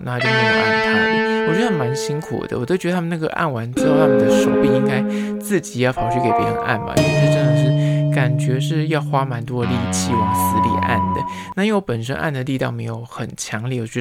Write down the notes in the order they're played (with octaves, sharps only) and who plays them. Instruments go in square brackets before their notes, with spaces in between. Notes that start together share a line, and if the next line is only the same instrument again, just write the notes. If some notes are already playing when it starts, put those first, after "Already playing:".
[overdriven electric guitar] A4 E5
[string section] G#3 [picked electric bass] C4 D4 [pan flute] C5
[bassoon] F3
A#3
[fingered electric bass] D3 [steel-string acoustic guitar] D#5
[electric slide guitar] F#2
[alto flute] B5